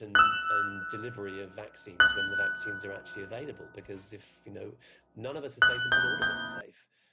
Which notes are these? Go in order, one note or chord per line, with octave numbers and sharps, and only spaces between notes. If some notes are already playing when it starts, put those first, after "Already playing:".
F#6
E6
F#6
F#6
G6
G6